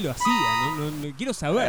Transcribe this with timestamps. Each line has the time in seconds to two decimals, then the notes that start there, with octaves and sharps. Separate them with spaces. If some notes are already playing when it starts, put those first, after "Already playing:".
0.21 B5
0.25 D#6
0.30 A#5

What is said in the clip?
lo hacía, no, no, no- quiero saber.